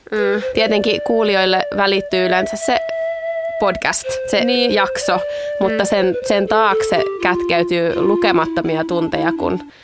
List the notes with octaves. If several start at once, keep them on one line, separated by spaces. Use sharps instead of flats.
B4
C5
C5
D5
E5
E5
C5
D5
C5
B4
C5
A4
A4
G4
F4
F4
E4
E4
D4
E4
D4